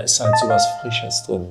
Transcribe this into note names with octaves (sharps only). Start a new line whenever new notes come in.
D#5
A5
D#5
F5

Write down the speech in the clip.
ist halt so was Frisches drin